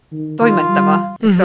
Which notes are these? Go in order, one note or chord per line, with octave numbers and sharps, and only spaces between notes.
D#3
D#3 F4
G3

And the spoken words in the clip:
toimetama, eks mm -hmm.